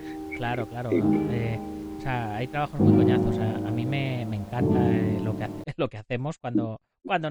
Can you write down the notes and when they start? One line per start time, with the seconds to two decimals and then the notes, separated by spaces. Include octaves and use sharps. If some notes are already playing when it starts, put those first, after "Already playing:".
Already playing: D#2
0.99 D#2 D#3 G#3
2.79 G#1 G#2 D#3 F#3 A#3
4.58 G#1 F#2 D3 F#3 A3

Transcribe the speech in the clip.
Sí, claro, claro. Eh, o sea, hay trabajos muy coñazos. A, a mí me, me encanta eh, lo que, hace, lo que hacemos cuando, cuando